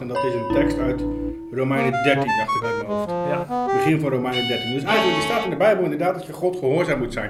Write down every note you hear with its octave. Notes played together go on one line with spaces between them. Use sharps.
C#5 B5
A1 D4 E4 B4
A#3
F5
C#3
A5
C#6
A#4
G#3
F3
B3
G4
F#5
A3 C#4